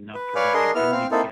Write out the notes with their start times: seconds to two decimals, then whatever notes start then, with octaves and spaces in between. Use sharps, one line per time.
0.14 B4
0.35 B4 C#5 D5 F5 G#5
0.54 D4 G#4 A#4 D#5 C6
0.75 B3 E4 F6
0.92 C4 F5
1.11 A#3 C4 D#4 E4 A4